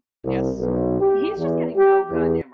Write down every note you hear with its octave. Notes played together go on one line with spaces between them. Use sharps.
C2
B1
G4
E2
G4
E2